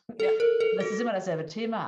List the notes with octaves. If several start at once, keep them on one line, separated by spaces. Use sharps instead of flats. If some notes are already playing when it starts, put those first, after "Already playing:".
A4
A#4
A4
F#4